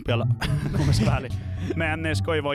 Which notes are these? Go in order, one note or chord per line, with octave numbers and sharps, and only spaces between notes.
A2
B2
D3
C#3
A2
B2
F#2
F#2
F#2
G2